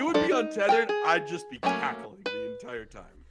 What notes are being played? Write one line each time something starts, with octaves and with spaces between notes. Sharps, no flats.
F3 G3 D4 A4
D#4
A4 A#4 G5
G#4
F#3 A3 A#3 C#4 G#5
B4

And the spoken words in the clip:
You would be untethered. I'd just be cackling the entire time.